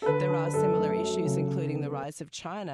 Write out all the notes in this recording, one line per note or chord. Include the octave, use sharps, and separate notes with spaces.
A4
D3 B4
D4
B4
F#2 A4
A3
F#3
C#3
C#3
B3